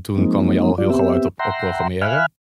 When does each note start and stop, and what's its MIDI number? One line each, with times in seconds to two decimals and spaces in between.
0.18 0.72 53
0.18 0.72 56
0.18 0.72 58
0.18 0.72 60
0.18 0.72 63
0.78 0.90 54
0.78 0.90 65
0.78 0.90 74
0.90 1.28 59
0.90 1.28 60
0.90 1.28 67
0.90 1.28 76
1.39 1.88 76
1.39 1.88 78
1.39 1.88 79
1.39 1.88 82
1.39 1.88 84
2.01 2.26 76
2.01 2.26 77
2.01 2.26 80
2.01 2.26 83
2.01 2.26 89
2.01 2.26 90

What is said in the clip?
toen kwam je al heel gauw uit op, op programmeren.